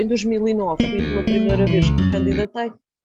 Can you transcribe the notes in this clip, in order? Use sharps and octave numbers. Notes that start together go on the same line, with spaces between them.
A#3
D2
A3
B1
E3
C#2
F#2
F2
D2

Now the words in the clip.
Em 2009 foi pela primeira vez que me candidatei,